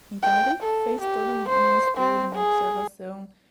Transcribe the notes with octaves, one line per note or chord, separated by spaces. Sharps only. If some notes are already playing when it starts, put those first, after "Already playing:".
G5
A4
G4
C5
C4
G#4